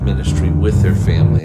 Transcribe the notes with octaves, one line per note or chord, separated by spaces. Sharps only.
C2
E2 D3
B1 G2
A1 D2
G1 D#2 A#2